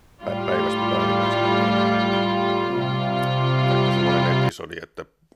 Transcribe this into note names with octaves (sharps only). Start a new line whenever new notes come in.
A2 G3 F4
C3 G3 F4